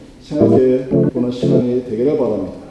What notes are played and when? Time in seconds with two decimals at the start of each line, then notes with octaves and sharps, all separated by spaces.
0.34 D4
0.40 A2 G3 A#3 E4
0.91 C#3 F3 A3 C#4
1.04 D4
1.16 E4
1.42 C#3 F3 A3